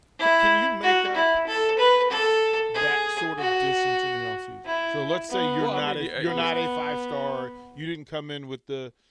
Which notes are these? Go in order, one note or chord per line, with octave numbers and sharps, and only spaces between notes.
E4
F#4
E4
A4
B4
A4
G#4
F#4
E4
B3
B3